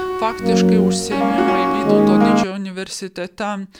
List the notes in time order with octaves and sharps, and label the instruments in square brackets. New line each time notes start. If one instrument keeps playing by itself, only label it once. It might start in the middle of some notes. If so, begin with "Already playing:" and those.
Already playing: [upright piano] F#4
[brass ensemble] F#2 F#3 A#3
[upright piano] C#4
A#3
C#4
F#4
C#4
[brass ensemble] D#2 D#3 G#3
[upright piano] A#3